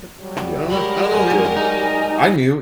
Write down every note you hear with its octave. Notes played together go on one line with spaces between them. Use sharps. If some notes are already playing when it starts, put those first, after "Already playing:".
F#3 G3
G#3 G4 A#4 B5
G#5
D#4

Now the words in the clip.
But I Yeah. don't know. I don't know, man. did. I knew.